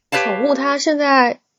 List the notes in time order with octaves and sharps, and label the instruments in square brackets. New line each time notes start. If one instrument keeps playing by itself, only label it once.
[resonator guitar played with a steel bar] G4 B4 C#5 F5 A5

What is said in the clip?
宠物它现在